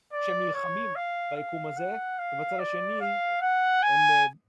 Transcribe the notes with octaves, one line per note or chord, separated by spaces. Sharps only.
D5
C#5
F5
F5
F#5
F5
D5
F5
F#5
G#5